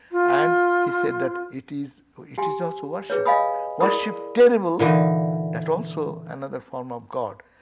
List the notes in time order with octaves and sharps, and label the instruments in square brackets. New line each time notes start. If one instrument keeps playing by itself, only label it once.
[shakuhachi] F4
[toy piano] G4 G#5 C6
G#4 B4 C#5
D#5 F5 G#5 B5 D#6
E4 G#4 A#4 D5 B5 D#6
[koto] A#2 D3 E3 D#4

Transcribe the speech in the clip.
and he said that it is it is also worship worship terrible that also another form of god